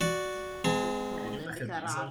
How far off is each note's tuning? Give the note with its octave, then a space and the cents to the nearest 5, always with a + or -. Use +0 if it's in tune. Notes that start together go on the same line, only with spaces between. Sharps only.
F#4 +0 D5 +0
G#3 +0 C4 -40 A5 +45